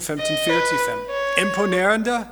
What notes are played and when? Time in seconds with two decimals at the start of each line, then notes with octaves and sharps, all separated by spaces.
0.19 D#5
0.49 B4
1.10 C#5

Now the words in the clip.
1545. Imponerende?